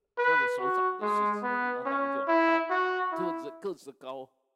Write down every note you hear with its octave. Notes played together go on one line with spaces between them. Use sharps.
B4
F#4
G#3
B3
C#4
E4
F#4
E4